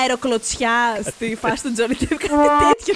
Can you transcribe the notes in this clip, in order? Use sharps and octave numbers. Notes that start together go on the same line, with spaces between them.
D4